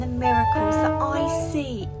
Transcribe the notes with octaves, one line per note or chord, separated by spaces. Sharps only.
A5
D#4
E4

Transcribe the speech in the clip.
the miracles that I see